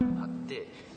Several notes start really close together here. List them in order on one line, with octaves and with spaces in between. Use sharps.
B3 G#3 F3